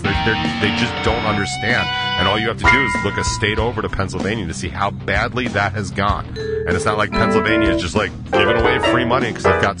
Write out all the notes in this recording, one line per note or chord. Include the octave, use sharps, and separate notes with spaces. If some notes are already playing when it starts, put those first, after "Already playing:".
D#3 A#3 G5
D3 A#4
F#5
B4
B5 F6 A#6 C7
G#4 A4
G3 A#3 B3 E4 A4
E4 F4 A#4 D5
F4 G4 A4 C5 G5
B4 D5
D#4 G#4 A4 F#5
E4 C#5 D5 E5 A#5
F#4
G4 G#4 A#4 B4 D5 E5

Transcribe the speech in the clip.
They're, they're, they just don't understand. And all you have to do is look a state over to Pennsylvania to see how badly that has gone. And it's not like Pennsylvania is just like giving away free money because they've got